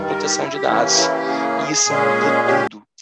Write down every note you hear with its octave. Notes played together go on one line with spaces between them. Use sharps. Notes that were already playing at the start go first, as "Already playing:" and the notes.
Already playing: G2 D#3 G3
A#4
G4
E4
G4
C#3 E3 A#3 C#4 E4
G4
E4
G4
G#4
A#2 G#3 C#4
G4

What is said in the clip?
Proteção de Dados. E isso mudou tudo.